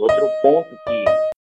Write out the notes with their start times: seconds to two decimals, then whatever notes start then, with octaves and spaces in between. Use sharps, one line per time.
0.09 D#5
0.87 D5
1.06 D#5